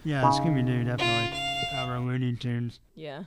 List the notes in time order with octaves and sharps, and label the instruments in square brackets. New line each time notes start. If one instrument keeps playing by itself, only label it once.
[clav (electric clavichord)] C#3 D#4
[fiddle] F4
F5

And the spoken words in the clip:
Yeah, Scooby Doo definitely. Uh, or Looney Tunes, Yeah.